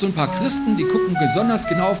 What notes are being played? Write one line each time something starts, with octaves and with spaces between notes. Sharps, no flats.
F#3
C#4
F#4
F#5
B3
E5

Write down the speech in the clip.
so ein paar Christen, die gucken besonders genau auf